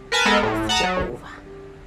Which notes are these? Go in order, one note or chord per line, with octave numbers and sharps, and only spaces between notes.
A#4 B4 G#5 A5
G#3 B3 A4 A#4
A2
F#5 A5 A#5 D#6
F#3